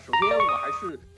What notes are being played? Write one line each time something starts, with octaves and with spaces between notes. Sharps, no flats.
A#5
D6
D5
C#6
D#6